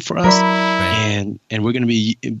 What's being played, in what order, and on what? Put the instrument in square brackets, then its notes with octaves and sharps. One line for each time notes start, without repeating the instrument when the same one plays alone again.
[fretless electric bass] F#3 [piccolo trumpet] E4 [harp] A#4 D5 B5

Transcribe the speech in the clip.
for us, right. and and we're going to be